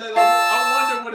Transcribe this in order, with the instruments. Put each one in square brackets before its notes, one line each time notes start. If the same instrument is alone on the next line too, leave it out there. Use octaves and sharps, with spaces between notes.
[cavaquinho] F4 A#4 C#5 [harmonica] A5 E6